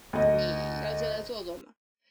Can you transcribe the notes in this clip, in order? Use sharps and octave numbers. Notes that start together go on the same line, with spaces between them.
D2 D#5